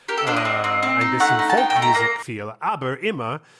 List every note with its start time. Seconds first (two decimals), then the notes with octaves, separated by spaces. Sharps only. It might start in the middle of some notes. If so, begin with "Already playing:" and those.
0.08 G4 A#4
0.18 A4
0.27 D4 C5
0.36 D#5
0.45 C4
0.64 C4
0.83 C4
1.01 D#4
1.20 A3 F#5
1.39 D#4
1.50 A5
1.57 D#4 G5
1.70 G5
1.76 A3
1.82 A#5
1.94 A#3 A#5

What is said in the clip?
äh, ein bisschen Folkmusik viel, aber immer